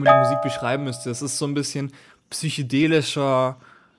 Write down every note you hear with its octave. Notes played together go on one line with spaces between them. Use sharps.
D5 E5 G#5 D#6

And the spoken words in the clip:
man die Musik beschreiben müsste, es ist so ein bisschen psychedelischer